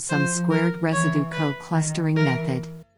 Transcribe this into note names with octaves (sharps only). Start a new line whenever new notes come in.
F3 C5
A#4
E3 C#5
B4
D#3
E3 A#4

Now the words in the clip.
sum squared residue co-clustering method.